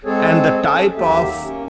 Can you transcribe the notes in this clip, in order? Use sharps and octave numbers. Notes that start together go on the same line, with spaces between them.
G#3 C4 G#4 A4 C#5
C#4 A4 A5
D#2 F#3 A#3 G4 E5
A#3 C#4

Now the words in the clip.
and the type of